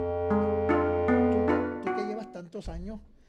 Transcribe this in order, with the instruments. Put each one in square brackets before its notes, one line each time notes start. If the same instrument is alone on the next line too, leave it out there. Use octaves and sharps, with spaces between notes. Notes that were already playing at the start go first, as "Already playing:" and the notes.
Already playing: [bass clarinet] F2
[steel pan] G#3
D4 F4
B3
D4 F4 B4
F#4